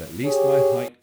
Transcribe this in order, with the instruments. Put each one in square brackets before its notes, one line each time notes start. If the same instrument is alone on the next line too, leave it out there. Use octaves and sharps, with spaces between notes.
[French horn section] G4 G#4 C#5